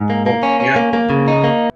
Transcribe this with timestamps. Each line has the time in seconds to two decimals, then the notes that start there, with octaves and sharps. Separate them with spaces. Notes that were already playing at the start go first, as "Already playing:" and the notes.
Already playing: G#2
0.10 A#3
0.26 A#3
0.43 C#4
0.60 C#4
0.76 A#3
0.93 A#3
1.10 C#3
1.28 D#4
1.44 A#3